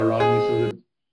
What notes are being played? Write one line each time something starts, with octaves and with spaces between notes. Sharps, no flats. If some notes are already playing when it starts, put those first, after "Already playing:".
Already playing: C5 D#5
G#4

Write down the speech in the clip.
around me so that